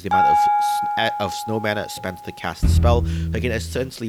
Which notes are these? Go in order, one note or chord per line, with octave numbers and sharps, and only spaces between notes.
G#5 F6
E2 E3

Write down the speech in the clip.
the amount of of snow mana spent to cast the spell. So I can essentially